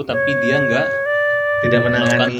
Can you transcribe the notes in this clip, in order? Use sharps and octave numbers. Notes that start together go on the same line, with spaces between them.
C#5
D5
C#5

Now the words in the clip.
tapi dia nggak tidak melakukan menangani